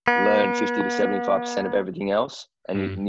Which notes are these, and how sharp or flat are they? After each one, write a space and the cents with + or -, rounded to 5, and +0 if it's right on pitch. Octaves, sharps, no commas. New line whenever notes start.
B3 -40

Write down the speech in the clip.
learn 50 to 75 percent of everything else, and mm.